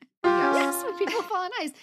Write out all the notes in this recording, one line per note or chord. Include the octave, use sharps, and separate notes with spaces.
F4 G4
C#4